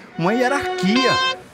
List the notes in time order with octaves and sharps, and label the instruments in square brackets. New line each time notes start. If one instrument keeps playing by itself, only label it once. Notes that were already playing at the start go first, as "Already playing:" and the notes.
[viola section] F#4 F#5
[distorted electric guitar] C5